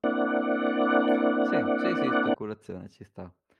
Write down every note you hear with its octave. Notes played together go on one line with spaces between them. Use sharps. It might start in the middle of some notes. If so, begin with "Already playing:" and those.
A#3 C4 D4 E4 D5 F#5